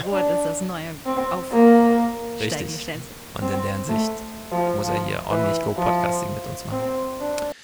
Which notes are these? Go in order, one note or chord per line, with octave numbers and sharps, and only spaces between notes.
D4
C4
A#3
C4
A3
F3
F3
E3
F3
C4
D4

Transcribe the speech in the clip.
Robert ist das neue aufsteigende Sternchen. Und in deren Sicht muss er hier ordentlich Go-Podcasting mit uns machen.